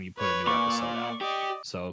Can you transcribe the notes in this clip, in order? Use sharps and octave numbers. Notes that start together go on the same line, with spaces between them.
B4 C#5
A#2 D5 C#6
G4 D5 D#5